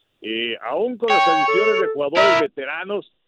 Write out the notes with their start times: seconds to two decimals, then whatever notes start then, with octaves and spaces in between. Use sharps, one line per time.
1.10 C#5 G5
1.48 A4
2.17 E4 A#4 E5